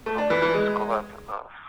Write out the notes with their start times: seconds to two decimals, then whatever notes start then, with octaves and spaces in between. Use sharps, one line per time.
0.06 A3
0.18 D4
0.30 E3
0.42 E3
0.54 G#3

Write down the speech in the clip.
zopet obiskovati uh,